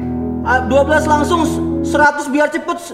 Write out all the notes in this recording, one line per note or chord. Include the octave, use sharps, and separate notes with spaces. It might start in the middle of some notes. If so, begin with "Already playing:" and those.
Already playing: E2 B2
G#3
E2
E2
B2
G#4
E3
C#4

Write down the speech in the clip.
Ah, 12 langsung 100 biar cepet